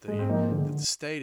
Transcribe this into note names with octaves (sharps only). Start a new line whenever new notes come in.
G#2 G#3
C4
F3 A#3 D#4
C4
D3 G#3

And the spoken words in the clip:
the that the state